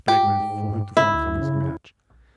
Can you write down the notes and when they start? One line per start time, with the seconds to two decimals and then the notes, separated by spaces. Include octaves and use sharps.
0.08 F4 G4
0.27 G#2
0.97 C#3 E4
1.13 D2
1.41 C#3